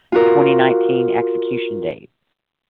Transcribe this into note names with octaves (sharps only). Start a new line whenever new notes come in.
F4 F#4 A#4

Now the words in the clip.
2019 execution date.